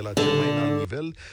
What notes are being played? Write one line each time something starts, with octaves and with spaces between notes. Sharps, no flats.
D3